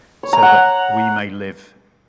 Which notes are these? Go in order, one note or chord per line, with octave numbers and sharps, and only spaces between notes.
C#5
A#5
F#5